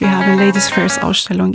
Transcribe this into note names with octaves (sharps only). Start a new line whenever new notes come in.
C#3 C#4
C#4
C#3
C4
G2 C#4
C4 D#4
A#3
C#4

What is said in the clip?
wir haben Ladies First Ausstellung